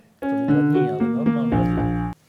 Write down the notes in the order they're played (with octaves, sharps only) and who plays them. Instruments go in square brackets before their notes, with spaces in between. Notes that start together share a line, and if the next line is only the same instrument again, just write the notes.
[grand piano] C#4
D3
F#4
A#3
A#3
A#1
A#1